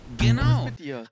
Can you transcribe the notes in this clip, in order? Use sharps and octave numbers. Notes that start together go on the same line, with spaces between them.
A#2
B2